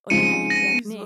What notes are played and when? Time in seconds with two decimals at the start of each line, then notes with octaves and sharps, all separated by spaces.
0.10 C#3 F3 G#3 C4 D#4 C#7 D#7
0.50 A#6